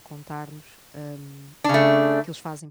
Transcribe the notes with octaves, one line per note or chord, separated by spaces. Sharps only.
C#3 A3 D4